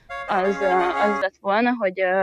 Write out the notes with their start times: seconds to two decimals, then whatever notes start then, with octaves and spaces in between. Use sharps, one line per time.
0.09 C#5 F5
0.27 C5 D#5
0.44 C#4 G#4 C#5 F5
0.61 C#5 F5
0.78 D#5 F#5
0.95 C#5 F5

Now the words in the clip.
az, az lett volna, hogy